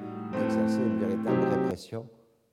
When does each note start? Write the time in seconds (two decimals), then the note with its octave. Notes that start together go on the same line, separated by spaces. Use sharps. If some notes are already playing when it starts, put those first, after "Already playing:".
Already playing: A2 G3 D#4 F#4
0.33 A2 E3 A3 C4
1.27 C3 F#3 C4 D#4 G4